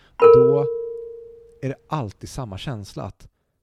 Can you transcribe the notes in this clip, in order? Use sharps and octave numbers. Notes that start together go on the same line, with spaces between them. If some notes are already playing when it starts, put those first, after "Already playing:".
A4 A#4 B5